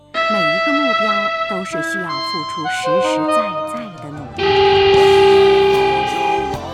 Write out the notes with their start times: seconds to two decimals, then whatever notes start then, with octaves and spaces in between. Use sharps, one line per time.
0.15 E5
1.73 E4
2.08 C6
2.65 F#5
2.85 C5
3.04 D#4
3.28 D#5
4.39 G4 G#4